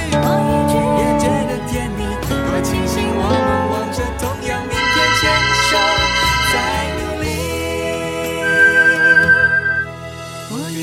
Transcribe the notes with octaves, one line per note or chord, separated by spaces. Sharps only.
D2 D4
F#3 A#3 C#4
C4 A4
B5 E6 G6 B6 C7
G6